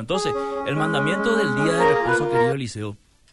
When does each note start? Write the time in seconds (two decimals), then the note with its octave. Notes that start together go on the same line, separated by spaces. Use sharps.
0.14 G#4
0.34 C#4
0.55 C#4
0.76 G#3
0.96 C#4
1.17 G#3
1.37 C#4
1.58 G#4
1.79 A#3 A#4
1.95 A#4
2.00 F4
2.07 B4
2.20 A#3
2.34 A#4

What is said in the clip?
Entonces, el mandamiento del día de reposo, querido Eliseo,